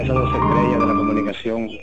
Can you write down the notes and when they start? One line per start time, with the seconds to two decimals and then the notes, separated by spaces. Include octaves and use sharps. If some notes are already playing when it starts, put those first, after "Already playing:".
Already playing: D2 C3 D#3 G#3 C4
0.16 D6
0.33 A#5
0.41 G2 D3 G#3 C6
0.80 D6